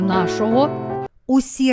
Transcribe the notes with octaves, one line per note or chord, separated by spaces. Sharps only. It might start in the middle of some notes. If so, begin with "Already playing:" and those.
Already playing: A2
A3 F#4
C3
G4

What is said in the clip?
нашого, усі